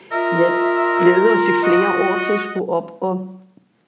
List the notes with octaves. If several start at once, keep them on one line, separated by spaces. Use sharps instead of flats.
F4 A#4 D#5 E5
F#4 D#5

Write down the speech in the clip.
Vi havde glædet os i flere år til at skulle op og,